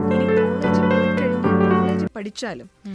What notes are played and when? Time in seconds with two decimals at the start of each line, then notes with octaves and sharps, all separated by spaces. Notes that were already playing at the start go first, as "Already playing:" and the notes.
Already playing: G2 D3 F#3 A3
0.11 C5
0.28 A4
0.37 B4
0.64 G2 D3 F#3 A3 B4
0.83 B4
0.91 C5
1.17 B4
1.44 G2 D3 F#3 A3 G4
1.60 G4
1.71 F#4